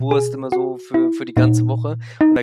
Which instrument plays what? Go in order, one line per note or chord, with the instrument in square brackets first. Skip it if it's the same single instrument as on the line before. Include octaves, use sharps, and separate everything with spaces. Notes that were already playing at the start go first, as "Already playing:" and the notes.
Already playing: [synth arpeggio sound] B2
G#4
F#4
E4
A#2 D#4
D#4